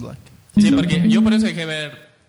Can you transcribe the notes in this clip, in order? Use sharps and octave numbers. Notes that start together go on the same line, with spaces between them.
G#3
C#4
F3
F3
A3